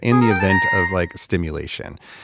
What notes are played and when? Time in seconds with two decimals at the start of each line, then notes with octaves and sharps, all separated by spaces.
0.11 G#4
0.21 A#4
0.30 G5
0.40 A5
0.49 A#5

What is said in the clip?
in the event of like stimulation